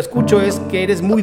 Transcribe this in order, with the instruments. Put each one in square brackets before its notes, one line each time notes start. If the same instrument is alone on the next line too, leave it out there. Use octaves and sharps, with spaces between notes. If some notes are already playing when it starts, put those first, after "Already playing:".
[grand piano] F#2 D3 A3 D5